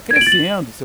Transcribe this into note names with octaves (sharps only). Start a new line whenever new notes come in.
G#6
D7
F#7
A6
F#7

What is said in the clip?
crescendo, você